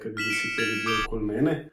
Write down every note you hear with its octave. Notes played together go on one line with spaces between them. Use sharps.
F6 B6 E7 F#7
C#7 D7
F6 G#6 A6 D7 F7 F#7
D7
D6 D#6 G6 D7 F7 G7